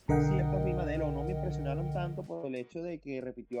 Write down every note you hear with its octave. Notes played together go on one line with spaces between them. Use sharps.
B1 D3 A#4 D#5 F#5 G5